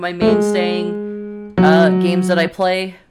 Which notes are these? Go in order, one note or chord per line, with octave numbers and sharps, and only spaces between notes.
A3
G#3
F#3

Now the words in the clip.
my mainstaying uh games that I play,